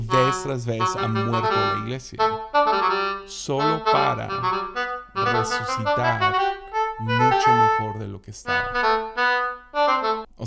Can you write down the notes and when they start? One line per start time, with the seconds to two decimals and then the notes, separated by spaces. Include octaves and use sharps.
0.10 F#3
0.80 F#3
0.97 G3
1.15 G3
1.32 F#3
1.43 A3
1.50 G3
2.19 A3
2.54 D4
2.66 A3
2.72 G3
2.81 F#3
2.89 G3
3.59 A3
3.86 A3
3.94 G3
4.29 G3
4.43 F#3
4.52 G3
4.76 B3
5.16 G3
5.25 B3
5.33 A3
5.51 B3
5.68 C4
5.86 D4
6.04 E4
6.21 F#4
6.33 F#4
6.38 G4
6.74 A4
7.08 B4
7.19 A4
7.31 G4
7.43 A4
8.47 B3
8.74 B3
8.83 A3
9.17 B3
9.75 D4
9.87 C4
10.03 A3